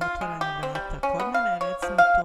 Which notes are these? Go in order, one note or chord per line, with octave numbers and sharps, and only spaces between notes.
F4
G#3
G4
C4
G3
C#4
B3
F5
C#5
F3
F5